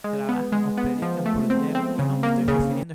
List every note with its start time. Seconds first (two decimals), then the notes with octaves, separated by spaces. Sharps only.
0.04 G#3
0.29 B3
0.52 G#3
0.78 B3
1.02 F3
1.26 A3
1.50 C4
1.75 C4
1.99 C#3
2.23 A#3
2.48 C#3